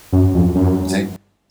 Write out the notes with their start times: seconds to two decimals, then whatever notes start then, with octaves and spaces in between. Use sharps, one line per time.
0.12 F#2
0.34 F2
0.55 F#2